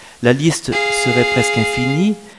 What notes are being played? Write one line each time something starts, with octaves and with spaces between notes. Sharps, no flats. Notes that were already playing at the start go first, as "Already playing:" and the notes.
G#4 F5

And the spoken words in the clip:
La liste serait presque infinie,